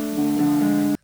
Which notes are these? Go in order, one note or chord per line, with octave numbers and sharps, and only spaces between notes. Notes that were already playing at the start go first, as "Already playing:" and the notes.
Already playing: A3 D4
D3
D3
G#3